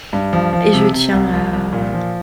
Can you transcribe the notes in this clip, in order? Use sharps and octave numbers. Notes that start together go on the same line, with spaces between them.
G2
F3
F3
C3
C3
C2
C2
C2
A#2
F3